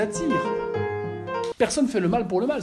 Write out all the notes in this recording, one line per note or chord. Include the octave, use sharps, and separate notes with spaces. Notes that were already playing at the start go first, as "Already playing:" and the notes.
Already playing: G#3
F3 C5
C5
G#3 A#4
A#4
G#2 G#4
F3
C5
A#4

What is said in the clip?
attire. Personne ne fait le mal pour le mal.